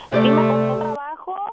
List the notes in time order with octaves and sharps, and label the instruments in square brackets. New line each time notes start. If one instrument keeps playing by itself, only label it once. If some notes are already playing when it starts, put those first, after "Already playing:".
[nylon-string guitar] C3 G4 D5 [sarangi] A3